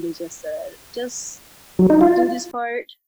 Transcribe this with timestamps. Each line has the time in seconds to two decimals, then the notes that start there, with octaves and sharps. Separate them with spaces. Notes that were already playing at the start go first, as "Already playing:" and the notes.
1.79 F#3
1.90 D#4
2.01 F4